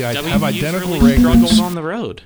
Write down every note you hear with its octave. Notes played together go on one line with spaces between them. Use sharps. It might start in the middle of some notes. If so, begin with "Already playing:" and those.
G#3
A#3
B3
A#3
A3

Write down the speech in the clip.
have identical really records struggled on the road.